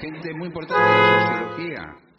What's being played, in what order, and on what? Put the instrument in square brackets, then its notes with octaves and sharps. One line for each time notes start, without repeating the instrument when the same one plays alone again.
[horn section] A2 F3 G#4 B4